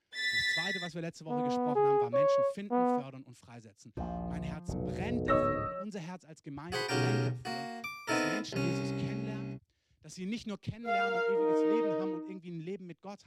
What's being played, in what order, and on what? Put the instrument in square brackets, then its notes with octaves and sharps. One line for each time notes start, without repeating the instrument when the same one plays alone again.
[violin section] A6 B6
[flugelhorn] B3
G#4
C#5
B3
[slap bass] A#1 D#2 A#2 [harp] F3
[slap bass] F1 A#2 [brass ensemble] B1
[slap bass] D1 G#2 D3 [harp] C#5 [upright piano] D#5 E6 A#6
[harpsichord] F#4 G#4 C5 F#5 B5
B1 C#3 F#4 G4 A#4 G5
A#3 F#4
D6
B3 C4 D#4 E4 A4 A#4
C2 C#4
[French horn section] A#4 [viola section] F5
[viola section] D#4